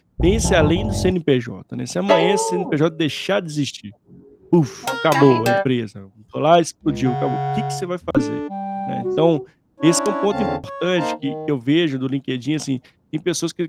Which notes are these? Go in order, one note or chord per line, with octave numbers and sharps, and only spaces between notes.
A#1 D#2
C2 C3 F3
G1 F2 G#2 F3
F1 G#2
G#4 C#5 E5 A5 B5
A#4
E4
G3
C#2
C#3 F#5
D4 A4
G3 G5
F#4
C#4 D4 E4 C#5
E2 D3 C4 C#4 F5 A5
C#5
A#3 D#4 C5 F5 A5 A#5
D#3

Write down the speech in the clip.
pense além do CNPJ, né, se amanhã esse CNPJ deixar de existir, uf, acabou a empresa, foi lá, explodiu, acabou, o que, que você vai fazer? Né? Então, esse é um ponto importante que, que eu vejo do LinkedIn, assim, tem pessoas que,